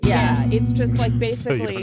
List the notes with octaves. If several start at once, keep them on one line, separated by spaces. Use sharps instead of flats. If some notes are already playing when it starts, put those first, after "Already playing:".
C2 A#2 B3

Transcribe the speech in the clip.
Yeah. it's just like So you don't basically.